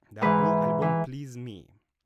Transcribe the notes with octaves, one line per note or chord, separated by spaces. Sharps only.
G#2 E3 B4
E3